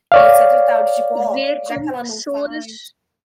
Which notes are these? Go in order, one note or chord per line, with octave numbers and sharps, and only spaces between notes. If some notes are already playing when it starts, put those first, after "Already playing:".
C#5 D5 F5